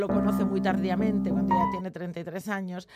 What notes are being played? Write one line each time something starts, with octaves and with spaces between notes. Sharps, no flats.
C2
C2
C2
C2
C2
A#5
B5